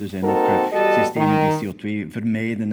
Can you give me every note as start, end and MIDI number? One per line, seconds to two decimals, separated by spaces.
0.23 0.66 58
0.23 0.66 60
0.23 0.66 63
0.23 0.66 66
0.23 0.66 69
0.23 0.66 70
0.73 1.06 40
0.73 1.06 55
0.73 1.06 66
0.73 1.06 67
0.73 1.06 69
0.73 1.06 75
1.17 1.56 51